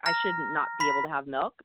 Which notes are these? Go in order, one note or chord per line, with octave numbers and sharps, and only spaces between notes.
A#5 F6 A#6
B5 B6